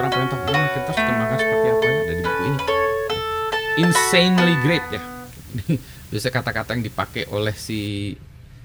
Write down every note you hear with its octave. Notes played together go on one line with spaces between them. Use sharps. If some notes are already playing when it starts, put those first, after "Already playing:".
Already playing: F#4
C#4
A4
F#4 B4
A3
A4
A4
C#4 B4
B4
A4 C#5
A4
A4 A5
A5
F#4 B5
B3 A5